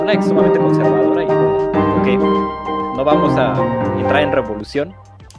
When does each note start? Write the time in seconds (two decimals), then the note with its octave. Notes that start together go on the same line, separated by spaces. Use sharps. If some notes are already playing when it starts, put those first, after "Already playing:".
Already playing: D#4 G4 D#5 G5 A#5
0.13 G3
0.26 G3
0.36 F3 D#4 G4 D#5 G5 A#5
0.60 D#3
0.82 D#4 G4 D#5 G5 A#5
1.28 D#3 D#4 G4 D#5 G5 A#5
1.74 G2 D#4 A#4 G5 C6
1.97 G3
2.19 D#4 A#4 G5 C6
2.66 D#4 A#4 G5 C6
3.11 F3 D#4 A#4 G5 C6
3.27 C3
3.42 C3
3.57 A#2 C5 G5 A#5
3.81 G2
4.03 C5 G5 A#5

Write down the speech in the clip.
Una es sumamente conservadora y es como, ok, no vamos a entrar en revolución.